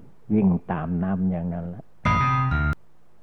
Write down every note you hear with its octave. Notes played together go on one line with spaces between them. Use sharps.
A1 F#2 A#2 B5 D#6 C7
C3
D2 F6